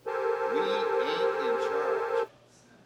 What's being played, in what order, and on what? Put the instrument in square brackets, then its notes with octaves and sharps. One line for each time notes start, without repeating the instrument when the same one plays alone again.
[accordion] G4 A4 A#4 C5 G#5 A5